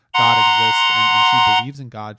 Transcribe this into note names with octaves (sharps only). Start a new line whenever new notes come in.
F#5 A#5 C6